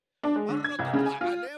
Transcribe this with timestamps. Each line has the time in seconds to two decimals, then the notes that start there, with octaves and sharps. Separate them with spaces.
0.23 D4
0.36 G#3
0.49 D3
0.64 G#6
0.79 C2
0.93 C#3
1.06 G#5
1.21 F4